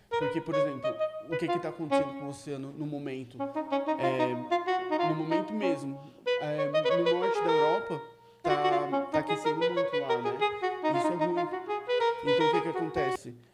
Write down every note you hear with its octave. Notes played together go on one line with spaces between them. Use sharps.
A#4
B4
C#5
D#5
D#5
B4
F4
C#4
C#4
D#4
C#4
D#4
F4
D#4
F4
F#4
D#4
F4
D#4
C#4
B4
C#5
D#5
B4
C#5
B4
A#4
G#4
A#4
F4
F#4
F#4
F4
C#4
D#4
G#4
A#4
B4
C#5
B4
A#4
G#4
G#4
F#4
D#4
F4
D#4
D#4
F4
F#4
G#4
B4
A#4
B4
A#4
G#4
F#4
F#4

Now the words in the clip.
Porque, por exemplo, o que está acontecendo com o oceano no momento? É, no momento mesmo, é, no norte da Europa, tá, tá aquecendo muito lá, né? E isso é ruim. Então, o que, que acontece?